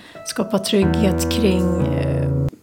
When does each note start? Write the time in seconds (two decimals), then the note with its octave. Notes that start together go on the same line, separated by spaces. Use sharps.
0.15 E5
0.82 E2
1.79 C#3